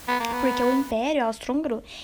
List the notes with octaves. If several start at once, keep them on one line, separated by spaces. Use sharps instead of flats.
B3
A#3
B3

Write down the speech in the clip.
Porque o Império Austro-Húngaro,